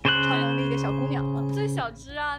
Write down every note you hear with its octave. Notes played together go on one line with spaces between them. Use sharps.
C#3 C5 C#5 F#6